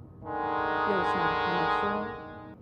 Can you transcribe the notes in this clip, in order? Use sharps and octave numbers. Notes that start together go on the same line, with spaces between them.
D3 D#3 G#3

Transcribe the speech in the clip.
又向他们说。